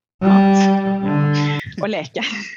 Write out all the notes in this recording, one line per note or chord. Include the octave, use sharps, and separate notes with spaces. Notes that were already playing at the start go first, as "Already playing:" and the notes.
G3
D3